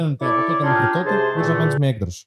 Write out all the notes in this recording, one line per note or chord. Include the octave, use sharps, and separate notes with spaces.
E4 A4 C#5 D5
C#4 D4 F4 G4 G#4 A#4
G#2 C3 G#4 C5 A5
E2 A#2 E3 A3